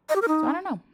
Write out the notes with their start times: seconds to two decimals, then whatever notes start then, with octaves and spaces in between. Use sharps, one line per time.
0.09 D#5
0.15 G4
0.22 A#4
0.28 D#4